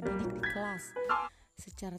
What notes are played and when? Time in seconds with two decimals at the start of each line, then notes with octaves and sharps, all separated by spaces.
0.02 G3 A#3
0.24 B1
0.43 G#6 B6
0.96 B4
1.09 G#5 A5 C6 D6 E6 F6